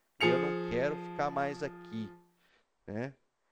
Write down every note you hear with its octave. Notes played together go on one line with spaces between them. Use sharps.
F3 G#4 C#7 F7